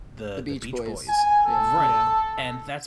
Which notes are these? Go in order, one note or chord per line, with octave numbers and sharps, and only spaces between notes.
G#5
A4